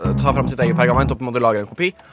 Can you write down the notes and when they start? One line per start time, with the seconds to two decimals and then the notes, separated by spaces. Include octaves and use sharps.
0.04 C2 G#3
0.27 F1 B1
0.62 E3 F#3
0.93 A1 D2 B2